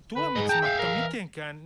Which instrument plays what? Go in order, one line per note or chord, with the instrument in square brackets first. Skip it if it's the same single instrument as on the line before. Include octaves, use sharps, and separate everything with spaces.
[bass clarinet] D3 [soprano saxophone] B4
[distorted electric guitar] G#2 D#5 [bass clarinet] G#4
[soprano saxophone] G5 [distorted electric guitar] A5 A#5
[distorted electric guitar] E5 F5
[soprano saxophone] A#4
[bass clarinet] E3